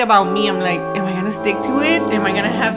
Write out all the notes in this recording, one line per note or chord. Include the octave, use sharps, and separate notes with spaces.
D3 C#4 G4
E3 G4 C#5 G5
G#2 A3 C#4 E4 G5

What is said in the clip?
about me. I'm like, am I gonna stick to it? Am I gonna have